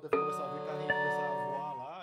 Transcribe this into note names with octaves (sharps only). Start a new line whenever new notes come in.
D3 F#3 A4 D#6
D5 A#5